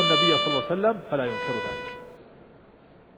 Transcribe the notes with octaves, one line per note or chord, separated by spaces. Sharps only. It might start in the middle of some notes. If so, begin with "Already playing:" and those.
Already playing: D5
B4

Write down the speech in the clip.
النبي صلى الله عليه وسلم فلا ينكر ذلك.